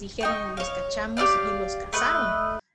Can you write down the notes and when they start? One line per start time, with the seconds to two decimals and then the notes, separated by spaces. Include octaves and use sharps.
0.21 D#4 G5 C#6
0.57 C#5 F5
1.17 G4 A#4 D5 F5
1.93 A3 B4 D#5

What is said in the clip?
dijeron, los cachamos y los casaron.